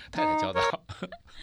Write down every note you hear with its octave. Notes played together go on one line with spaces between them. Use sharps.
D#4
A#4 C#5